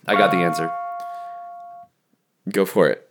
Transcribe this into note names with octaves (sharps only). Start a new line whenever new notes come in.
F5 C#6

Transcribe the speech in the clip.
I got the um, answer. Go for it.